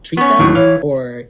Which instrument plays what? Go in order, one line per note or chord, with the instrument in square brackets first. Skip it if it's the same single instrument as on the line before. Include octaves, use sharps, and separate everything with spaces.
[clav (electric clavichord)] B3 C#4 [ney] C#6
[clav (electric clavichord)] D#2 A2 F#3
[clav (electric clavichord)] E3 F5 [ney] C#5